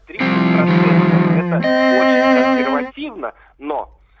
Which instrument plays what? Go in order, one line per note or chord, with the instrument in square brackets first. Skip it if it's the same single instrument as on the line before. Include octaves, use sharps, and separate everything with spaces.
[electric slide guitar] C3 G3 C4 [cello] F3
[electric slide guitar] D#3 G3
[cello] C4 [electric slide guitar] D#5